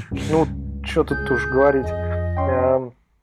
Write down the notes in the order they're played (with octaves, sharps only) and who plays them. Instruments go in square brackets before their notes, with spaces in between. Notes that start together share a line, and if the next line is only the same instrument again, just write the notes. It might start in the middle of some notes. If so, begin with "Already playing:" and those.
[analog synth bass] C#2 [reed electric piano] G2
[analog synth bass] C#2 [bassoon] G#4 [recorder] G6
[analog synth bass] F2 [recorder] D#5
[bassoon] C#4 [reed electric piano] G5 C6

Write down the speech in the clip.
Ну, что тут уж говорить. Э,